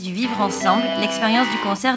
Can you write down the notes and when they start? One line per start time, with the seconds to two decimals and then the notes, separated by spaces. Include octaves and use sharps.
0.24 G2 A5
0.39 C4 G#4 A#4
0.61 G3 C4 B4 E5
1.35 D#4 F#4 B5 D#6 B6